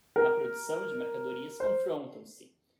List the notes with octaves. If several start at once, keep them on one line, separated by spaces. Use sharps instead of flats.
A#4
C5